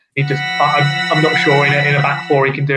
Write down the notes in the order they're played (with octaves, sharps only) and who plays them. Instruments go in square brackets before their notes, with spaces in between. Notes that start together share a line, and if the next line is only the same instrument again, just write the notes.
[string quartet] F3 F#5 B5 E6 A#6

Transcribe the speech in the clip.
He just, I, I'm not sure in a, in a back four he can do